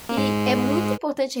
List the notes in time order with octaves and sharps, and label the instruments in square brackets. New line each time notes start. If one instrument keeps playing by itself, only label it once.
[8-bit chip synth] A#3
G#2 G#3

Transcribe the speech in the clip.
E é muito importante